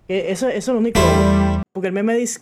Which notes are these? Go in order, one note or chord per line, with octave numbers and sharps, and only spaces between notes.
E2 G3 A3 E4 C5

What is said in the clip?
Que eso, eso es lo único. Porque el meme dice.